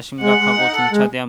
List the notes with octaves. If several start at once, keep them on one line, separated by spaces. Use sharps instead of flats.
G#3 F#5
G#3
D#4
A4
G#3